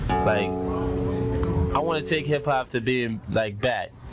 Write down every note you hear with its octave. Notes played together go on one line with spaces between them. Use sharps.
F#2 A4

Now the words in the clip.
like, I want to take hip hop to being like back.